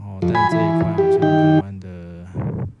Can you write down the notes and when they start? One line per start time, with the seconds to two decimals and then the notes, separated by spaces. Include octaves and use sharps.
0.22 F2
0.35 G#5 B5
0.52 E3
0.98 G4
1.22 D#3 G5